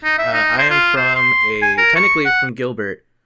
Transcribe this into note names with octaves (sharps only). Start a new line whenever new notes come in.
D#4
E5
D#4
C5
F4
C5
C6
G#5
A#4
C#6
F#5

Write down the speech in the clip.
I am from a technically from Gilbert,